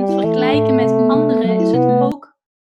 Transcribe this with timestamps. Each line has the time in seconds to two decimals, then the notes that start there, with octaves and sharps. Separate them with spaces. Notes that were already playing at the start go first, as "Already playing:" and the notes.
Already playing: G3
0.09 E4
0.24 E3 A3
0.39 D4
0.54 A2
0.70 C4
0.83 C3
0.99 B3
1.15 C3
1.29 B3
1.44 F#3 A3
1.60 E4
1.74 C3 B3
1.89 A3